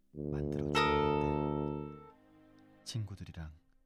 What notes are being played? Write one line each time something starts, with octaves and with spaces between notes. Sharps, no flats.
D2
A4 A#4 D#6